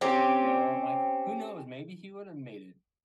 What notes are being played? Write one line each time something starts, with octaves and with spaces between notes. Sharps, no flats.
C4 C#4 G4